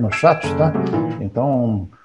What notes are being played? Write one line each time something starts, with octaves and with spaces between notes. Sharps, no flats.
E6 G#6 D7 E7
F#1 A4
C3 F#3 G#3 A3
A#2 D#3 E3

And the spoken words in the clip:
no chat, tá? Então,